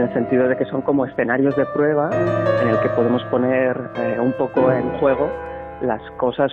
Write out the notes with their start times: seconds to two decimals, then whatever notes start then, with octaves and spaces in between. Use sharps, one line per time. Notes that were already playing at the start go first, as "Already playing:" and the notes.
Already playing: G2 E3 G3 D#5 E5
0.29 D#5
1.51 D5
2.11 A2 F3 D#5
2.27 D5
2.46 C#5
2.57 D5
2.73 D#5
3.95 C5
4.55 D2 D3 F3 B4
5.09 B4
5.17 C5